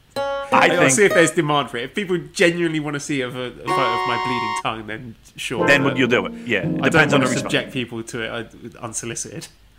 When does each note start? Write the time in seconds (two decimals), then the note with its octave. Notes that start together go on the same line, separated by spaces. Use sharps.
0.16 C#4
0.52 C4
1.10 D#5
3.68 F#4 C#5 D#5 A#5 C6 C#6
5.58 F3 D#4 F4 A4 A#4 C5
6.06 A#3
6.63 D#3 F3 C4
7.09 G3 G#3 D4 C5 C#5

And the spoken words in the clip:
I I'll see if there's demand for it. If people genuinely want to see a, a photo of my bleeding tongue, then sure. then but you'll do it. Yeah. It I depends on want the to response. subject people to it uh, unsolicited.